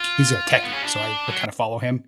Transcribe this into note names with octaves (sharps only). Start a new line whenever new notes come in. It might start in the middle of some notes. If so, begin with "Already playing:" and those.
Already playing: F4
B3
C#4
D4
F#3